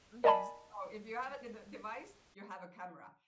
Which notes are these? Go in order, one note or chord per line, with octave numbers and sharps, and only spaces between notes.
A#4 D5 D#5 G#5 A5 B5